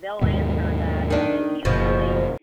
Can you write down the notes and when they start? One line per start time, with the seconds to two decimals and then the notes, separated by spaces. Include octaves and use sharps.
0.22 D#2 G#2 B2
1.10 D#3 D4
1.65 F#1 B2 F3